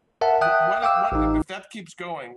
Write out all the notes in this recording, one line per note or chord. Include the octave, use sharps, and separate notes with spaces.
A#4 E5 F#5 A5
E5 G5 D#6 F#6
F5 G5 D6 E6
A1 D#4